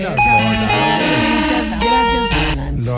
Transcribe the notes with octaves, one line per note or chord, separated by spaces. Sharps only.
G#5
A3
D#4 G#4
D4 D#4
A#4
D3 D#3